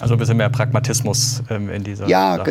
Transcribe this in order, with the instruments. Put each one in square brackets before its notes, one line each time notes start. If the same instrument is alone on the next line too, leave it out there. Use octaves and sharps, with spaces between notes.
[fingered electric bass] A#2 C#3